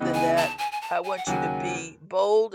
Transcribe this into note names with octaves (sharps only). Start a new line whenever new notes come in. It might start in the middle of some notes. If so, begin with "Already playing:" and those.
Already playing: C#2 C#3 E3 B3 D#4
G#5
A5
G#5
G#5
A5
G#5
F#5
D#2 C#3 F#3 C#4 F#4 G#5